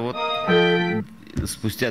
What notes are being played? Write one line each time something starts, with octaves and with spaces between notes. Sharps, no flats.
A#3 D#5 D#6
F3 A4 G5 B6 D7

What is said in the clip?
вот спустя